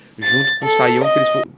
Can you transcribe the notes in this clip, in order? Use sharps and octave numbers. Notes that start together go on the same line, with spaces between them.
A6
A4
D#5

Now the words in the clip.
junto com o Saião, que, eles,